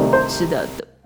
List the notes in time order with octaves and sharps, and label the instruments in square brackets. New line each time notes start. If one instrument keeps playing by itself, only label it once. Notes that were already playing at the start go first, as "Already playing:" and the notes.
Already playing: [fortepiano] C2 C3 D#3 A3
C5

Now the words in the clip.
吃的都